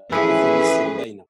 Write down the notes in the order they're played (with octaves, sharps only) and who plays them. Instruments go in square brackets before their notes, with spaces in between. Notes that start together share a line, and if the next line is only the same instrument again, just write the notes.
[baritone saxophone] E3 [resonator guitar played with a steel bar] F3 A3 [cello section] C#4 G#4 B4 [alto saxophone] E4